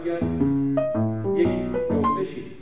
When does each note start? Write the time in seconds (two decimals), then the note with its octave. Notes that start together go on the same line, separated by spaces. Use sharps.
0.21 E2
0.40 C#3
0.77 D#5
0.95 A2
1.24 G3
1.44 B1
1.74 B4
1.90 F#1
2.04 C6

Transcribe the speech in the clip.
اگر یک جنبشی